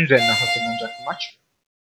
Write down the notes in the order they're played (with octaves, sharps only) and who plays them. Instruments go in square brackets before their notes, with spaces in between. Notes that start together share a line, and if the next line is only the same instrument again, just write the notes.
[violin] F5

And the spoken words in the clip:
üzerine hatırlanacak bir maç.